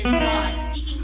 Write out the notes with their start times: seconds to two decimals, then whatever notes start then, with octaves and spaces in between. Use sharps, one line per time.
0.05 B3
0.13 E4
0.21 D#4